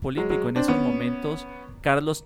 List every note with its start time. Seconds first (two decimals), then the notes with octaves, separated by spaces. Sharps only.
0.17 F#3 G#3
0.30 F#3 G#3
0.56 C4 D4
0.68 B3 C#4